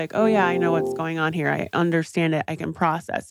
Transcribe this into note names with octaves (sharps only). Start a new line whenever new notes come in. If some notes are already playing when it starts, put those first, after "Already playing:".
F2 C3 F3 A#3 G4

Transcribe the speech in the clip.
like oh yeah i know what's going on here i understand it i can process